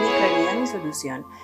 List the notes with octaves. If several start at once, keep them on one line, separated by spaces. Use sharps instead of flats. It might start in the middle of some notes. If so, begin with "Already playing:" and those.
Already playing: B3 E4 G#4
C#5